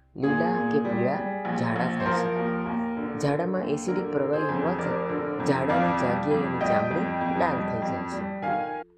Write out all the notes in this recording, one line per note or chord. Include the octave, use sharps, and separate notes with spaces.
A#2 G#4
A#2
G3
G3
A#1
A#1
C5
F3 A#4
D#2
D#2
D3
D3
D#2
D3 A#4
D3
G#4 C5
F2
F1 A#4 D5
D3
F2
F2 D5 F5
G3
F2
G3 D#5 G5
F2
F2
G3
F2
G3
D#3 F5 G#5